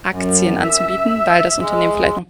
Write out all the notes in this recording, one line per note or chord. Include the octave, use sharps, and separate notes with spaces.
F#2
E5
G#3